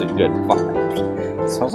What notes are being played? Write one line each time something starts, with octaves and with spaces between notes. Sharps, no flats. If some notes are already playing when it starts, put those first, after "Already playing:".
Already playing: E3 D4 F4
G2
E4 G4
G2
E3 F4 A4
E3 G4 B4
G2 G4 B4
G2 A4 C5
E3 A4 C5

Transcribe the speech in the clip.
and good vibes. Sounds